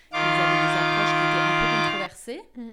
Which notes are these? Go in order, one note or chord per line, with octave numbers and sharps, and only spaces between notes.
D#3 F4 F5 D6